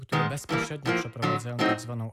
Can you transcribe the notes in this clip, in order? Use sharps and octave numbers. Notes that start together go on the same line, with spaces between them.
G#2 D#3 G#3 B3
G2 E3 G3 A#3
A2 F3 A#3
F2 D3 F#3
A2 F#3 A3 C4 D#4